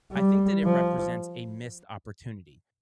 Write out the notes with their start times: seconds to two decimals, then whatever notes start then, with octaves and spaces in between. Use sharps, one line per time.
0.12 G3
0.65 F3